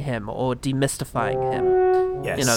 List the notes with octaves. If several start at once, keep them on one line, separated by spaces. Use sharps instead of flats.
C3
F#4
C#3